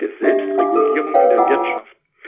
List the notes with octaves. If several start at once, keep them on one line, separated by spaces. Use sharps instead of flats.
D4 G4 D#5 E5
F5 G#5 D6
A4 A#4
A#4 B4 C#5 F5 G5
F4 D#5 F#5 G#5 D6 E6
G#5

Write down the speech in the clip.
der Selbstregulierung in der Wirtschaft.